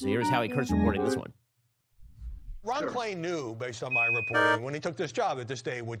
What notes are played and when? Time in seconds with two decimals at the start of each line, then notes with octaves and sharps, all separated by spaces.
0.01 C4 G4 B4
0.20 F#3 D4 A#5 F#6 D7
0.47 B3 D#7
0.69 E2 F#3 G#3 D4 G#5 A#6
0.96 C4 G4 G#4 F#5 G5
3.91 D#7
4.34 D#4 A#4 D5 G6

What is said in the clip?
So here's Howie Kurtz reporting this one. Ron sure. Klain knew, based on my reporting, when he took this job, that this day would